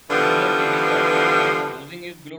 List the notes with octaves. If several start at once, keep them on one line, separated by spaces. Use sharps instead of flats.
D3 E3 F3 G3 B3